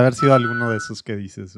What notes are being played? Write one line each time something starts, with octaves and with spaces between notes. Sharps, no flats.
E6
E6
F#6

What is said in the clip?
haber sido alguno de esos que dices.